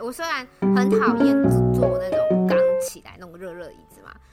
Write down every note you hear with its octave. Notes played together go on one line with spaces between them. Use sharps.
G3
A4
A#3
C#4
B1
C#5
D#5
F#3
C5